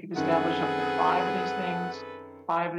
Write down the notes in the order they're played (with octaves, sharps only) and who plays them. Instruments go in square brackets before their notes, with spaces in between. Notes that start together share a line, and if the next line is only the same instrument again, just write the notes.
[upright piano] F#2 D#3 [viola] C4 G#4 [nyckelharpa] A4 B4 [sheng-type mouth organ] F#5